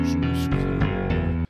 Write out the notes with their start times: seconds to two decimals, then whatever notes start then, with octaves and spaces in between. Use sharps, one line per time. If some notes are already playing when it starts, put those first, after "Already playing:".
Already playing: E2 B3 C#4
0.22 B2
0.51 F#1
0.80 F#1
1.10 E2